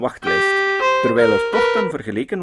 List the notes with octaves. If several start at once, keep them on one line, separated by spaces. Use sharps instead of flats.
G4
C5
A#4
A#4 B4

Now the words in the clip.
wachtlijst, terwijl er toch kan vergeleken